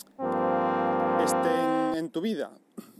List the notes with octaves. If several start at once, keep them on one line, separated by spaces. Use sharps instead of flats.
G2 F3 A#3 C4